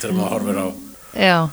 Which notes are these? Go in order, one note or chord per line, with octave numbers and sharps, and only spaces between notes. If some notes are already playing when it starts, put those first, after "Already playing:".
F#3
D4
B3
G#3
C#4